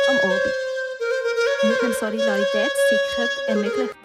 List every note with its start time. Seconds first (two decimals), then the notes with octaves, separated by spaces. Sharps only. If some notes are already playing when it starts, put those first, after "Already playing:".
Already playing: C#5
0.29 C5
1.00 A#4
1.11 C5
1.24 A#4
1.36 A#4
1.47 C#5
1.58 C#5
1.70 C5
1.79 A#4
1.88 C5
2.17 C#5
2.29 C5
2.40 C#5
2.77 C#5
3.47 C5
3.56 G#4
3.64 A#4
3.73 G#4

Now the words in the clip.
am Abend. Mit einem Solidaritätsticket ermöglicht